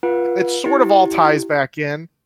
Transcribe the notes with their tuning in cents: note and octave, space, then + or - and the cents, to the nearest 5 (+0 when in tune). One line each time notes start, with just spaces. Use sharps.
F4 +0 B4 -30 F#5 -25
E4 +0 G4 -20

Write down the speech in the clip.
it sort of all ties back in